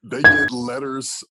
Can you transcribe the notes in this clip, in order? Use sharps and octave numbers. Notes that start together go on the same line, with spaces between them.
G#6